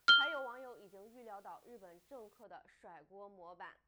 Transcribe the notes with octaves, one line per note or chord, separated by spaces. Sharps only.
F6 G7